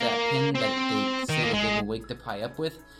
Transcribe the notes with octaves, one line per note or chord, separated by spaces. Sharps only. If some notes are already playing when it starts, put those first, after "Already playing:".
Already playing: A#3
C4
D#3
A#3
G#3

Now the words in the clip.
that pin that they say that they can wake the Pi up with,